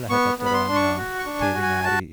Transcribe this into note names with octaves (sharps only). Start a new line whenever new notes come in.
B3 C#6
B3
B5
C6
D4
C#6
F#4
C#6
D4
G#5
F#4
G#5
F#4 A5